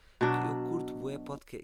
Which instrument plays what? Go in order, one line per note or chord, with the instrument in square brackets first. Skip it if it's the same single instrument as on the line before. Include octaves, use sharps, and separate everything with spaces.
[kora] B2 F#3 D4